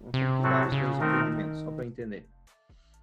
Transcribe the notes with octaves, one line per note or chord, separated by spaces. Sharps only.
C3
A2 F#3 C4 F#4 A4
C#3
D#3 A3 C4 D#4 A#4